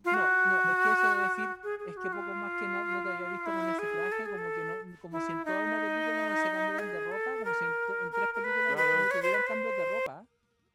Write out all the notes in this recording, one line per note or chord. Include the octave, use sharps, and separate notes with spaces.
F4
F#4
G#4
G#4
F#4
F4
E4
G#4
A4
G#4
A4
E4
D#4
G#4
A4
A#4
A#4
A#4
B4
B4
C#5
C5
B4
C5